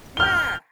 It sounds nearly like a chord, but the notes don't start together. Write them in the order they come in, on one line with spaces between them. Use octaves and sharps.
G7 F6 G6